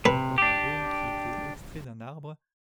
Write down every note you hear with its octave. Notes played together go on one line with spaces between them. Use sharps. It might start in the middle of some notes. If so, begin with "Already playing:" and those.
C3 B4
D4 G4